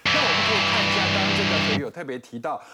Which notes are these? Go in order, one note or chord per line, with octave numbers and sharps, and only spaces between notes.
G2 E3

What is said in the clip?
那我们可以看一下，刚刚这个斐玉有特特别提到。